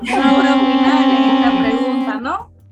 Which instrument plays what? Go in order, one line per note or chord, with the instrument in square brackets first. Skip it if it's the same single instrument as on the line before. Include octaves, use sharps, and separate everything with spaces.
[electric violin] C4 C#4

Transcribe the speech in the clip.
Yo no voy a opinar en esta pregunta, ¿no?